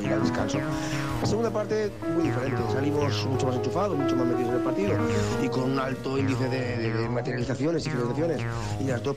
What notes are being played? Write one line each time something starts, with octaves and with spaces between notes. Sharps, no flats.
C#3 E4
B2 B3
C#4
C#3 D#4
D#3
C#3
C#3
A#2
G#2
A#2 E4
F#4
A#2
A#2
F#4
G#2 G#4
G#2
F#4
G#4
F#4
E4
E4
F#4
E4
A#2 D#4
D#4
G#2
A#3
G#2
G#3
B2 A#3
C#3
A#2
B2
G#2
A#2
G#2
A#2
B2
D#3
C#3
D#3
D#3
C#3
B2
A#2
G#2